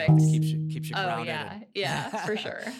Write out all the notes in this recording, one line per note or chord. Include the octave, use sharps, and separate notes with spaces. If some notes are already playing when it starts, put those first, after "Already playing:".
D#3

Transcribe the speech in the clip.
You know, that keeps you keeps you grounded. Oh yeah, and, yeah, for sure.